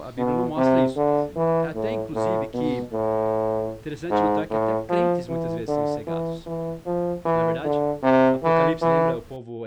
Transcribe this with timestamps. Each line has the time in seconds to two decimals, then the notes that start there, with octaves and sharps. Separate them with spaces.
0.18 B2
0.57 C3
0.96 D3
1.36 E3
1.74 A2
2.14 A2
2.53 B2
2.92 A2
4.10 G#2
4.51 A2
4.89 F3
5.29 E3
5.68 D3
6.07 E3
6.46 E3
6.86 F3
7.25 E3
7.65 D3
8.03 C3
8.43 E3
8.82 E3